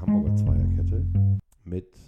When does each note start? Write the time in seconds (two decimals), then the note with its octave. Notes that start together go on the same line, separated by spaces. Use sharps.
0.08 G#3
0.26 G#2
0.46 F1
1.15 G2